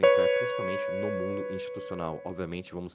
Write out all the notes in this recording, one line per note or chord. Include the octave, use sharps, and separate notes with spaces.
B4 C#5